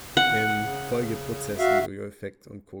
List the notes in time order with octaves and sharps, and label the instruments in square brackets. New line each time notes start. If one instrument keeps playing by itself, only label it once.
[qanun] F#5
[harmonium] C#3
F#4 E5 F5